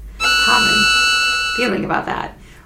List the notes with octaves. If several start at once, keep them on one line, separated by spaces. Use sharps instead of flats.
E6 F#6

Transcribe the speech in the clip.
common feeling about that.